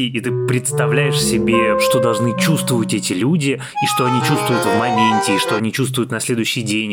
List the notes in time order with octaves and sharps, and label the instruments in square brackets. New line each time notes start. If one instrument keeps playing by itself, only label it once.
[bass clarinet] B2
D3
C#2
C5
F#3
[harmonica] G#5
D#6
A4
D#3
G#3
F3
A#3
F#5
B5
G4
B4
F3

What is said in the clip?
и ты представляешь себе, что должны чувствовать эти люди, и что они чувствуют в моменте, и что они чувствуют на следующий день.